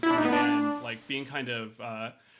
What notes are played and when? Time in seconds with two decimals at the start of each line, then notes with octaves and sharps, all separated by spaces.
0.03 E4
0.10 D4
0.18 D#4
0.25 B3
0.32 D4